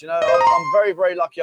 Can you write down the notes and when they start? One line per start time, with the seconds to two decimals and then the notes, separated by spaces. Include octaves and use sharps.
0.22 D#5
0.28 C5
0.34 D#6
0.41 A#5
0.47 C6